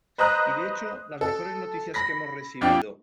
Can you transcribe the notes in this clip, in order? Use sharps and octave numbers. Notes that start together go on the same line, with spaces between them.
B4 C5 D#5 A#5 D#6 F#6
A4
B5 A#6 B6
F2 D4 F4 G4 D5 G5